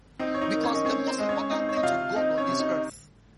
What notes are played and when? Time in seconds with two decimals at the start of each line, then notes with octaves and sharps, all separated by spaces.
0.19 C4 D#4 D#5
0.34 C#5
0.41 D#4 D#5
0.53 D#3
0.63 C#4 C#5
0.75 D#5
0.85 C4 C#4 C#5
1.07 C4 C5
1.18 G#3 D#5
1.29 C#4 C#5
1.50 C4 D#4 D#5
1.69 C#5
1.76 D#5
1.83 C3 F4 F5
2.16 C4 D#4 D#5
2.38 C#4 C#5
2.49 C3
2.59 D#4 D#5